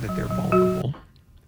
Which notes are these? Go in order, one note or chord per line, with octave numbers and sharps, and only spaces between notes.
F#3
F#3
F#3 F#4